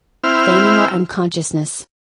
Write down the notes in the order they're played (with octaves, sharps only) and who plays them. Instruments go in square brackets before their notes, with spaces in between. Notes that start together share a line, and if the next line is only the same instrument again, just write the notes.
[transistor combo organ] C4 E4 F6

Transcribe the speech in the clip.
fainting or unconsciousness.